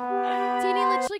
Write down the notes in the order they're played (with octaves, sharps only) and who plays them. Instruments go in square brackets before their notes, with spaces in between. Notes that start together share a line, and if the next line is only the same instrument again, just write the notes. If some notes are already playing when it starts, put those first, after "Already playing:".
Already playing: [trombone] B3
[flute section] G4
B5
B5
C5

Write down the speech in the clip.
Tini literally